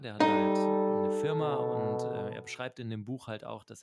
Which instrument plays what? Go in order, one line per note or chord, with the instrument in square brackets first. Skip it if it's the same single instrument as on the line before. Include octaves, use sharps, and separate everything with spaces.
[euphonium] G3 [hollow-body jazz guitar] D#4 [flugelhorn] A4
[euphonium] B2